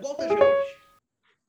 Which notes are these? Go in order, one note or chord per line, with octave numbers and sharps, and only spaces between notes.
E4
G#4
C#5